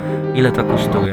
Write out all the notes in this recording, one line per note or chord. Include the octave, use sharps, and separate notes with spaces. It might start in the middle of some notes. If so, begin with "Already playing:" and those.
Already playing: G2 D#3 C4
G3
G4
G2
G#2 C4
A#1 A#2 G3
G4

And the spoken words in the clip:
Ile to kosztuje?